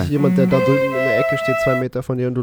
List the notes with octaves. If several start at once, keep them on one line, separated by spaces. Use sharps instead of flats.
F#3
C5
E5
E5